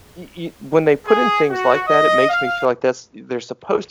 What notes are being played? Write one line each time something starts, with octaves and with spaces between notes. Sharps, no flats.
G#4
F#4
D#5
F5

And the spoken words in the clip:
when they put in things like that, it makes me feel like that's they're supposed